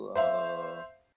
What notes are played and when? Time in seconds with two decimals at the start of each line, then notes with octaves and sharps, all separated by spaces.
0.15 C5 E5 F5